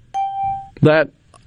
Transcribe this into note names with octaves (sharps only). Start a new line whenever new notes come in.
G5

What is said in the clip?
That